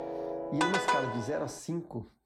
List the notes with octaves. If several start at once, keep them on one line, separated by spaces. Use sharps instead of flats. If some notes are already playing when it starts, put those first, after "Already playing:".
Already playing: E2 C#3 E3 A#3 E4
E2 B2 G#3 B3 B4
B3 B4
B3 B4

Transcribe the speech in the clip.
E numa escala de 0 a 5,